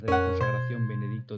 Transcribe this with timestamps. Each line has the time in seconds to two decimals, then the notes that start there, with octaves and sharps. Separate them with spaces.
0.08 F2 C#4 A#4 F#5
0.41 B2 C5 G#6